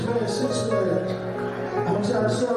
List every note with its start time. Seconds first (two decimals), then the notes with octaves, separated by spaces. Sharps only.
0.08 A#2 A#4
0.29 G#4
0.44 C#5
0.50 A#2 D#5
0.71 C#5
0.92 F#3 F#4
1.35 B3 G#4
1.72 F#4
1.77 A#2 G#4
2.20 A#2